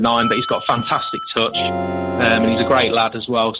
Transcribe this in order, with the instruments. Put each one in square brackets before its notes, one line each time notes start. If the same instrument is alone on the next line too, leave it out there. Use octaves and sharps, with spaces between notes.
[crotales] E6
[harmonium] F#2 C#3 F#3 C4 F4 F5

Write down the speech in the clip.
nine, but he's got fantastic touch, um, and he's a great lad as well.